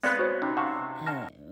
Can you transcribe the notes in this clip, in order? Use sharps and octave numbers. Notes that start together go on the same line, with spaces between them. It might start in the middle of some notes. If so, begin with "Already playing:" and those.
G#3 B3 C4 B4 D5 F5 C#7
F#4 C5 C#5
C3 C#4 D#4 B5
C3 F5 F#5 A5 C#6
F#5 G#5 A5 C6 F6 A#6